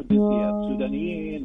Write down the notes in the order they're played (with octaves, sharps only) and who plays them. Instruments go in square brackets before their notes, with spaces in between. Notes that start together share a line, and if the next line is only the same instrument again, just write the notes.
[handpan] G#3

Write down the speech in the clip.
الجنسيات سودانيين